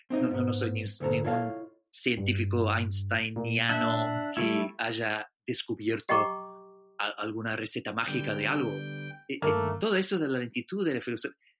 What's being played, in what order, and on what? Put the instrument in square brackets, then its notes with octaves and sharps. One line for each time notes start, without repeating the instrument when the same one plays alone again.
[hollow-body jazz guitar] C4 D#4 D#5
G#2 B3
D2 G#2 A4 A#5
E4 F4 A4 C#5 D#5 F5
[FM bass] G2
A#2
[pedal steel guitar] D4 E5 F#5
G3 A3 E4
[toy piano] G4 D#5 G5 A#5 C#6 D6
[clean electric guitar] D3 G3 B3 [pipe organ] G5
[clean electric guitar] G2 [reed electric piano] D#3 [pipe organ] A3 [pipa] A#3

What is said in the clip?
no, no, no soy ni, ningún científico einsteiniano que haya descubierto alguna receta mágica de algo. Eh, eh, todo esto de la lentitud, de la filosofía,